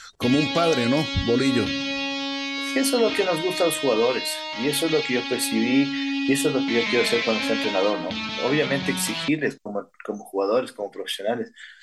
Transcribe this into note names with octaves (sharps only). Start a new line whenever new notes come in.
C#4
C#4
D#4
C#4
A3
G#3
A3
C4
C#4
D#4
A3
A3
G#3
F#3
F#3
E3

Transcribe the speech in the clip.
como un padre, ¿no? Bolillo. Es que eso es lo que nos gusta a los jugadores y eso es lo que yo percibí y eso es lo que yo quiero hacer cuando sea entrenador, ¿no? Obviamente exigirles como, como jugadores, como profesionales,